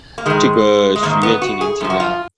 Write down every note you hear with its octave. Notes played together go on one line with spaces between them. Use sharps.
A#3
G#2 D#3 G#3
G#3
G#2 D#3 A#3
B3
F#4
G#4
F#2 F3
F#4
F4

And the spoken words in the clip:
这个许愿精灵精啊。